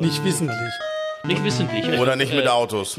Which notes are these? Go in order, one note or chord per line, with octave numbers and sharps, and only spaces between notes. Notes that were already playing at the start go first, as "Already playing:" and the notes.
D3
F5
G#6
D#5
D3
B2
E4
B3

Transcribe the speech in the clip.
Nicht Also wissentlich. Nicht wissentlich. Also, Oder nicht mit Autos.